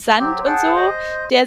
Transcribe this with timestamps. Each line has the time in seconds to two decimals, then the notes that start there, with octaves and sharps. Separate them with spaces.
0.19 F#3 C4 G4
0.46 G#4 F#5 G5 A5
0.76 C5 D#5